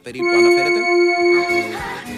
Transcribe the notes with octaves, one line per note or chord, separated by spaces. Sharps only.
F4 C#7